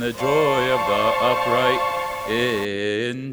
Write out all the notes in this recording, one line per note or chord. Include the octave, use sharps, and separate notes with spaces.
C5 D5 F5 A5 C#6